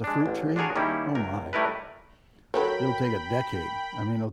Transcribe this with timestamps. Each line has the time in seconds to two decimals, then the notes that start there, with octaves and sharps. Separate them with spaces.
0.04 G#3 D4
0.26 A1
0.56 D4 F4 F#4 G#4 A#4 C#5
0.76 D#3 G3 A#3 C#4 E4
1.15 C#2 A#4
1.53 G3 A3 E4 A#4 B4
2.54 F#3 A4 A#4 C#5 G5 B5